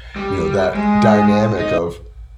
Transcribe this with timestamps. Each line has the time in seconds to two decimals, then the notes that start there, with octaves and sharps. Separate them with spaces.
0.16 G3
0.75 G#3
1.59 D#4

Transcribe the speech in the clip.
You know that dynamic of